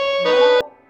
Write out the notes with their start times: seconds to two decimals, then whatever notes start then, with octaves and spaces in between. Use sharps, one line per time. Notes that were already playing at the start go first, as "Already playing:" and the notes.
Already playing: C#5
0.25 D#4 B4